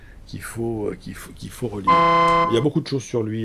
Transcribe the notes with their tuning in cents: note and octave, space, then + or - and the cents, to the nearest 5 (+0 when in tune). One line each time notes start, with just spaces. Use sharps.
E3 +25 C6 -20